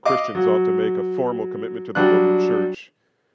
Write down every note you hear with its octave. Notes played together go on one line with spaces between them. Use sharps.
D#5 F5 D6
F#3
F#3 G3 D4 F#6